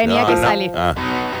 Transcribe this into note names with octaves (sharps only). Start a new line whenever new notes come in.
F3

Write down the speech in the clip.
Tenía No, que no. salir. Ah,